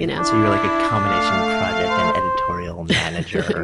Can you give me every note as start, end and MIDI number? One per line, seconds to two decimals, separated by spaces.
0.19 1.56 62
0.19 0.86 64
1.02 2.10 57
1.02 2.10 77
1.91 2.64 72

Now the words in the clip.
you know, So you were like a combination project and editorial manager.